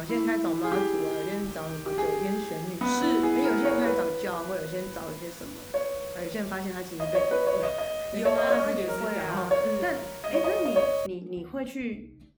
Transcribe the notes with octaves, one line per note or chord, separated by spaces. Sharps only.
E4
G#4
G4
G4
G#4
B3
E4
G#4
A#4
C#5
B4
C#5
D#5
C#5
B4
C#5
D#5
D#5
C#5
D#5
C#5
A#4
C#5
D#5
C#5
D#5
D#5
C#5